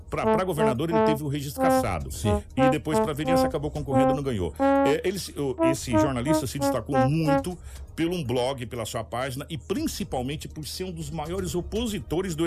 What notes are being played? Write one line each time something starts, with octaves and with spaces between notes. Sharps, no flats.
A3
A3
A3
C4
G#3
C4
A3
C4
C4
C#4
E4
D#4
D#4
C#4
C4
C#4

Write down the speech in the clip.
Para governador ele teve o registro cassado. Sim. E depois para vereança acabou concorrendo e não ganhou. É, ele, esse jornalista se destacou muito pelo um blog, pela sua página e principalmente por ser um dos maiores opositores do